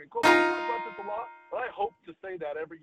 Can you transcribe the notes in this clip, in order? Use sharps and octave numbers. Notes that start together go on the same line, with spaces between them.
D#4 F4 A#5